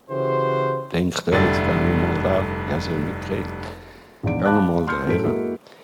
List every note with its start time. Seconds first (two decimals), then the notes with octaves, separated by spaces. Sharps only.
0.10 C#3 E3 F#4 G4 C5
1.32 F1 G2 D3 G3 E4 A6
4.23 A#1 E2 G#2 D5 D7
4.45 F5 A5 B5 D6 F#6
4.87 C6 F6 G6 C#7
5.06 F#2 A2 F#4 A4 B6 D7
5.24 G#3 A#3 E4 F#4 G#4